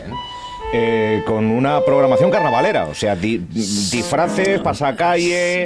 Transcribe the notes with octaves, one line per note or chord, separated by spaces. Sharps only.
B5
A4
C5
A5
F3
E3 G#3 C#4 D#4 E4 D#5
C3
C#2 G2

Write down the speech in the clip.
Eh, con una programación carnavalera, o sea, disfraces, pasacalle.